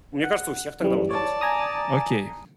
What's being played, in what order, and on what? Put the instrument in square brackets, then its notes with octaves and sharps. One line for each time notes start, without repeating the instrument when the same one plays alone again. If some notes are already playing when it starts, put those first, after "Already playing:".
[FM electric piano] F#5
F#2 E3 G3
[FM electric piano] C#5 [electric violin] D5 A5
[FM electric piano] G#5 A#5 D#6